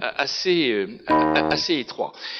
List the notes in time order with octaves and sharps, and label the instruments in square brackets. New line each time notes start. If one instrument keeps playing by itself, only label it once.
[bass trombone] D#2 [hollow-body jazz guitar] D#4 [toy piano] D#5 B5 C#6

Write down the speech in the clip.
assez, assez étroit.